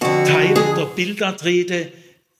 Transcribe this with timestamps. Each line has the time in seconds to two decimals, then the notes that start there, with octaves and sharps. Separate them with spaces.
0.01 F2 D3 F#4
0.56 G#4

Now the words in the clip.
Teile der Bildatrede